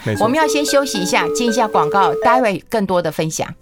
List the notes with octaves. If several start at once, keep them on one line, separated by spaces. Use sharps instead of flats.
D4
A4
C#5
D4
A4
C#5
A4
A4
E5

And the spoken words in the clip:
没错，我们要先休息一下，进一下广告，待会更多的分享。